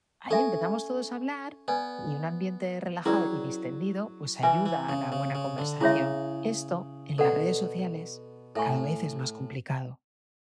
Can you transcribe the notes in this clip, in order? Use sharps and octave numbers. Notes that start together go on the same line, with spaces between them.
C#4 A4 E5 G#5
B3 B4 D5 G#5
F#3 C#4 E4 G#4 B4 D5
E3 B4 E5 G#5
E3
C#3
C#3
C#3
D3
C#3 E4 G#4 C#5 E5
B2 A4 D5 F#5
A2 A4 E5 G#5 C#6